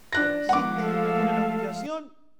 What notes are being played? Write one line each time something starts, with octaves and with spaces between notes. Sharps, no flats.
D4 F#6 A#6
D#3 F3 G#3 B3 F#5 D6
A3 A4 F5